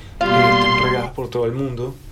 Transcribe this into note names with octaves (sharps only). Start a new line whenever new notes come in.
B2 G3 A#3 F4 C6